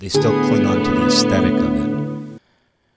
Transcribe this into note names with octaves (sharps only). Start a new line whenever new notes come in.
A2 D3 B3 G#4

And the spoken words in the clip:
They still cling on to the aesthetic of it.